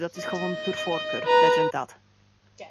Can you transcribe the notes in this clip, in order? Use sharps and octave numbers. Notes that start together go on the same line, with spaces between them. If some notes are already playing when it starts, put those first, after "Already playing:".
D#5
B4 A#5